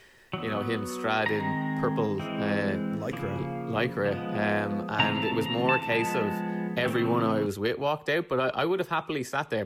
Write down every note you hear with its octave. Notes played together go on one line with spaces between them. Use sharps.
F#3 B3
D#3 G#3 C4 A#5
E3 G#3 C4
C#3 F3 A#3
F3 G#3 B3
C#3 E3 A3 C4 A#5
A5
A#5
A5
F3 G#3 B3 A5
C#3 E3 A3 C4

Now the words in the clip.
You know him strad in purple uh, Lycra. lycra, um, and it was more a case of everyone I was with walked out, but I, I would have happily sat there.